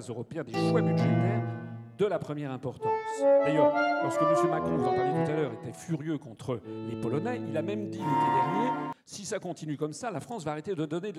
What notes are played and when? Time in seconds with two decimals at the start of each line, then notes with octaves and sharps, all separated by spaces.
0.54 A2 D#3 E3 G4
0.99 A#2
2.82 A4
3.18 C#4
3.39 E5
3.54 D4
3.75 F5
3.99 E4
4.15 D5
4.34 F4
4.51 E2
4.81 F#4
5.08 E3
6.65 A2 A4
8.00 D3 C4 F4 A#5